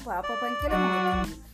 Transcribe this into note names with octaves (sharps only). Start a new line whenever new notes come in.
D5
F#3 F#4 D5